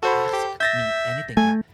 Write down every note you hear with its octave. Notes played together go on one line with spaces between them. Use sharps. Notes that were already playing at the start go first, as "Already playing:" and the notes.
F#4 A4 C5 B5
G4
E5 G6 A6 A#6
A3 G#5